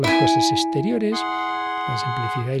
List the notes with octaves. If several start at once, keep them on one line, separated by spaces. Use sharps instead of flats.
E4 G#5
G#4 F#5 C6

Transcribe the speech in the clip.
las cosas exteriores, la simplicidad y